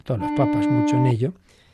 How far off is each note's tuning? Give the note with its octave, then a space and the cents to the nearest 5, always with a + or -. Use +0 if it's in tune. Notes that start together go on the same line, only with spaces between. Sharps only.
D4 +20